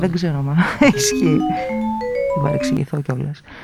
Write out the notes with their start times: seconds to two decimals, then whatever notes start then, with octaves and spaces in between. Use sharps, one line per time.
0.93 G#4
1.11 C4
1.26 D#4
1.40 F#5
1.57 C5
1.69 A3
1.81 A5
2.01 B4
2.15 C#5
2.30 B5
2.46 D5
2.60 C4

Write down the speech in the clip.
Δεν ξέρω, μα ισχύει. Δεν παρεξηγηθώ κιόλας.